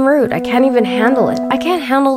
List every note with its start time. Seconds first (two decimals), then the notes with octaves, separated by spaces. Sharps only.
0.19 B3 B4
1.10 E5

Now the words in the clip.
rude. I can't even handle it. I can't handle